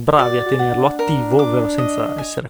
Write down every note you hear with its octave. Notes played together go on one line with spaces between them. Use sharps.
F#4 D5
F#4
G#4
F#4 F#5
D4
A#4
D6
D#5
G#5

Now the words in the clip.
bravi a tenerlo attivo, ovvero senza essere